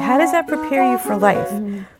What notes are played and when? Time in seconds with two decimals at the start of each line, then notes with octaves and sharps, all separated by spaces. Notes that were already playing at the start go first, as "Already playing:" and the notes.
Already playing: C#4
0.19 F#5 B5
0.48 D#4 B4
0.76 F#4 F#5 B5
1.05 C#4 G#4
1.20 B4
1.33 F#4 B4 C#5 F5